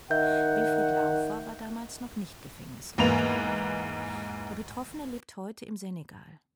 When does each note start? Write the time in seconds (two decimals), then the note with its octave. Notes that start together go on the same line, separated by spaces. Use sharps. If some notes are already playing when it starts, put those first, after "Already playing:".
0.11 D#3 E5 F#5 G6
2.98 E2 G#2 A#3 B4 F7